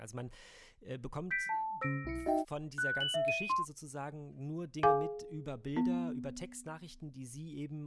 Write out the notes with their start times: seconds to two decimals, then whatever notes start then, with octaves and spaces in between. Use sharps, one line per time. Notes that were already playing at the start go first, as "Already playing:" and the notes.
1.31 G6 B6 D7
1.49 A5
1.81 C#3 C5 E6 A#6 D7
2.05 B1 E4 C#7
2.26 D#4 F#4 D#5 E5 G5
2.78 F#6
3.01 F#7
3.14 E5
3.28 D#7
3.50 C6
4.83 G#4 F5 G#5 D6
5.76 B3